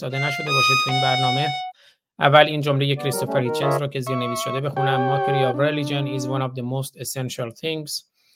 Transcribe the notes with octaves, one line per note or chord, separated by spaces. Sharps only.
F5
D#6
F#5
B3 D5
F#3 G3 A#4
G3 A3 C#4
D#3 A#4
F4 G#4 A#4 C#5 D#5 E5
E5 C#6
G4 C#5 G5
D4